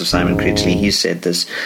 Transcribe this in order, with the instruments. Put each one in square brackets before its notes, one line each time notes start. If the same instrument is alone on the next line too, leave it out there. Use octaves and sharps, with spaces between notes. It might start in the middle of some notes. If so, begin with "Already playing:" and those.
[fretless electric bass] F1 D#2 C#4 [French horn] G#2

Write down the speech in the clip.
of Simon Critchley. He said this